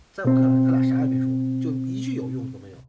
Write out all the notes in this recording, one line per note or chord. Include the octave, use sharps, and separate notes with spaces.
B2 C4